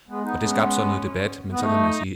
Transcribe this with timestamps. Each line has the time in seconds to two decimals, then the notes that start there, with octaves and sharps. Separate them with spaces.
0.09 G#3 B3
0.23 B3 D#4
0.39 G#3 B3 C#4
1.51 B3
1.60 A3 D#4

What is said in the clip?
Og det skabte så noget debat, men så kan man sige,